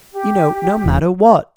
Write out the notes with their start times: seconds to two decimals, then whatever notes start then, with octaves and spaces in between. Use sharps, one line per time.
0.12 G4
0.85 E1